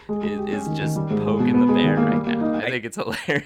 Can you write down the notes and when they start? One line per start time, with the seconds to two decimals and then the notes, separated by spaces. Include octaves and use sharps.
0.09 G#3
0.23 G#3
0.38 G4
0.52 C#4
0.66 D#3
0.81 D#3
0.96 G3
1.11 G#2
1.25 G#3
1.39 B2
1.54 B3
1.69 G#3
1.83 D#3
1.97 A#3
2.12 G3
2.27 A#3
2.41 D#4